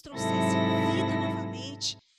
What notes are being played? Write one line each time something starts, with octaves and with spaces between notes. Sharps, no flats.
G#2 C3 F#3 E4 A4 A#6